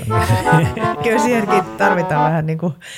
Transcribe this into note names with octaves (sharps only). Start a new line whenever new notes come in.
A3 F4 A4
F#3
B3 D4 G#4 B4
B2
A3 F4
D3
G#3 D4
C#3
G#3 B3 F#4 A4
A2
G#3 D4 G#4 B4
F#3
B3 D4